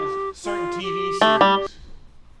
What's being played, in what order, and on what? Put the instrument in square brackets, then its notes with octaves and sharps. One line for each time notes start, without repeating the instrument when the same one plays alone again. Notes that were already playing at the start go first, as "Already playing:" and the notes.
Already playing: [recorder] G4
F4
G4
[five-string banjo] A3 [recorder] G4
[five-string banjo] G3